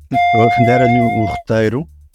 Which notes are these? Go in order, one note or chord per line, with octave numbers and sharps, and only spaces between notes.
F5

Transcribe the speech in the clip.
Deram-lhe o roteiro